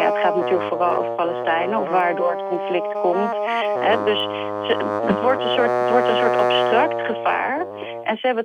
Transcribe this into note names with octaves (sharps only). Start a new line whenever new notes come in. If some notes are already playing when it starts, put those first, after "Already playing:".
Already playing: G#3
B2
G#2
A#2
B2
A#2
C#3
B2
A#2
B2
C#3
E3
G3
G#3
G#3
A#3
G#3
A#3
G#3
B2
G2
G#2
A#2
G#2
B2
A#2
B2
A#2
G2
G#2
A#2